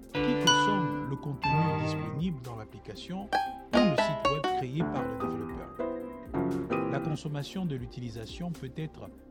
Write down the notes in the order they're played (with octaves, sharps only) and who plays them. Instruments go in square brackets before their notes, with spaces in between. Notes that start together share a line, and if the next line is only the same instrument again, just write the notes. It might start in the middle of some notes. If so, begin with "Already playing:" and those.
[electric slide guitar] D3 B4 [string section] D4
[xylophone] B5 F#6
[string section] G2 D#3 [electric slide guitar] A5
[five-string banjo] G5 G#5
G#3 F4 D#5
G#3 E5 A5 B5
C#5
F#4
[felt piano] D2 D3
C4 B4
E2 G4 D#6
B3 E4 C5
F#2 C#3 F3 F#3
A#2 E3 C4 G4 D#6 D#7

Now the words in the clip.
qui consomme le contenu disponible dans l'application ou le site web créé par le développeur. La consommation de l'utilisation peut être